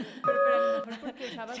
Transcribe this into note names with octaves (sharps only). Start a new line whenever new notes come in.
C#5 D#6